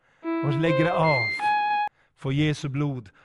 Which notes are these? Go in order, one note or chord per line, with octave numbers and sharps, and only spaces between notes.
E4
C5
C7
G#5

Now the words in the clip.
Og legge det av. For Jesu blod